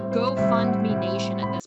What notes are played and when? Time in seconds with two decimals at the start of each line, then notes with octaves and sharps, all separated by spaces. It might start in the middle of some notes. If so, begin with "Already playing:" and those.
Already playing: A2 G3 C4
0.12 C5
0.37 A2 G3 C4 E5
0.64 F#5
0.89 A2 G3 C4
1.42 A2 G3 C4 B5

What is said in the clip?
gofundme nation at this